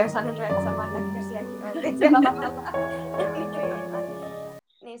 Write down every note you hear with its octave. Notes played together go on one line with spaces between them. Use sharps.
D#3 D#5
F#2 D5
G3
B3
C3
E2
E3 C#5
C#5
G#3 D5
D5
F3 C#5
D5
C#3
D#5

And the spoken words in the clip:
on sanonut, että samannäköisiäkin oltiin siellä lavalla. niin, niin. Niin